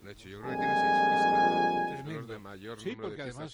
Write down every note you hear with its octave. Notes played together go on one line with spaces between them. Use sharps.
A#1 F2 G3 G#3 G#5